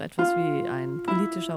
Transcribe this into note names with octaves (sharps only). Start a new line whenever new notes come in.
F4
E4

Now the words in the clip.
etwas wie ein politischer